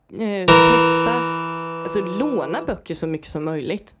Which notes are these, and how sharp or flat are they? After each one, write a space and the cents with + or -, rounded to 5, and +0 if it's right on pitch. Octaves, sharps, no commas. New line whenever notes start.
E3 +5 A#4 +0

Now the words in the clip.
eh, testa, alltså låna böcker så mycket som möjligt.